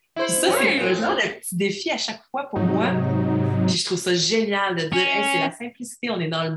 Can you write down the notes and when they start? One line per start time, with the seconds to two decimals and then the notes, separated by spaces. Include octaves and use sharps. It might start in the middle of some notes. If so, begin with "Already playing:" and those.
0.16 E4 C5
0.49 F#2 C#4
0.77 A2 C4
2.56 G#2 C3 F#3 D#4
4.93 C#4